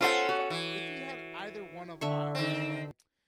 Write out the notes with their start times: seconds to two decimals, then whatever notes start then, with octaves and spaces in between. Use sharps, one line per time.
0.01 C#4 F4 A4 C5 F#5
0.29 F#4
0.50 E3
2.01 D3 E5 C#6
2.35 D#3 C4